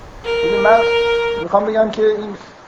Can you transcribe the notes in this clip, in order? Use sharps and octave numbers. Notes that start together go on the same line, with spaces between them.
A#4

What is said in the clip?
من می‌خوام بگم که این